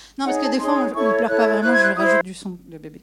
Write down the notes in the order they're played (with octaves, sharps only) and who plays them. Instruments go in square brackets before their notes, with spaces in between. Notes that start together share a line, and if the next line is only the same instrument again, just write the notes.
[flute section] D#4 G#4 C#5 F#5
A5
D#4 G#4 C#5 C6
E4 A4 C#5 C#6
E4 A4 C#5 F#6
E4 C5 F#6
G#6
F#6
E4 D#6
C5